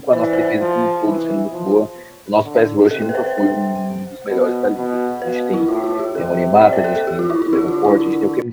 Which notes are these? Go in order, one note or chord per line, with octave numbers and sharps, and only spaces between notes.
E3 C5
D5
C5
F3
E3
F3
D3
C3 A4
A4
B4
C5
C5
C5
B2
B2
B2 B4
E4
A2 F4
F4
G4
C3 A4
D5
C5
A4
A4
G4
F4
E4
E4
D3 G4
F4
E4
E4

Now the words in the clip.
com a nossa defesa como um todo sendo muito boa, o nosso pass rush nunca foi um dos melhores da liga. A gente tem é, o Onemata, a gente tem o Matheus Davenport, a gente tem o Cam